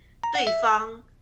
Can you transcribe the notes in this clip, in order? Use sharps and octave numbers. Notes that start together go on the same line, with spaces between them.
A#5
F#5
E5